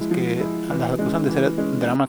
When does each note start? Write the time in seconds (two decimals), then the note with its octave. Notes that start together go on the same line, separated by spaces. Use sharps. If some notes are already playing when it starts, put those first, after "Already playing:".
Already playing: F3 G#3 E4
0.11 F3
0.40 G#3 E4
0.70 E3
0.99 G#3 C#4
1.29 E3
1.58 G#3 C#4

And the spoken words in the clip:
que las acusan de ser drama